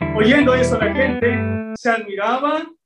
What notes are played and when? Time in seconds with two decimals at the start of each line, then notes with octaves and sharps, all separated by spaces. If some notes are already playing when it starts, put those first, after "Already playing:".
0.01 E2 D3 G3 E4
0.21 B3
0.41 E2 B2 G3 E4
0.81 E2 E3 G3 E4
0.95 D4
1.09 B3
1.22 G2 G3 A3